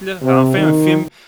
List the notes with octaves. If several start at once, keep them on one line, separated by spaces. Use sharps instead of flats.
C3
D#3